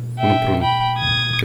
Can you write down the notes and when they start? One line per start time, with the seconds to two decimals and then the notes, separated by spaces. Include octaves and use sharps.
0.19 E5 G5
0.61 G5 B5
0.98 D#6 G#6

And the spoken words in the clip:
uno por uno. Y